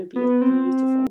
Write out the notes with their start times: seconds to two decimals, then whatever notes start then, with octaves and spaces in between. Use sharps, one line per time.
0.16 B3
0.42 C4